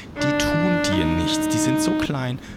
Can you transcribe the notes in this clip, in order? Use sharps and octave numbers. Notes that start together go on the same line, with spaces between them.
D4
D#4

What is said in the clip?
Die tun dir nichts, die sind so klein,